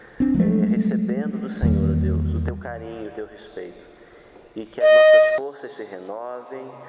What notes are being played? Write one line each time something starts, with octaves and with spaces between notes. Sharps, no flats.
C4 D4
F3 F#3 G#3 A3
E2 D#3 G3 A#3
D#5